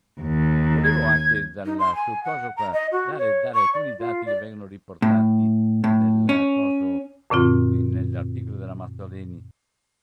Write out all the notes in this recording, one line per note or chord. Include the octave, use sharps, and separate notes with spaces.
D#2
G#6
D#4
C6
G#5
F#5
A#5
D#5
F#4
C#5
C#6
D5
F4
D5
A2
A2
C#4
F#2 A#2 D3 C4 F4